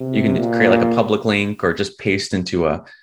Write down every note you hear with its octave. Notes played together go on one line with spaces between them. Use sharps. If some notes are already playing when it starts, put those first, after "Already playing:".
Already playing: C3
A#2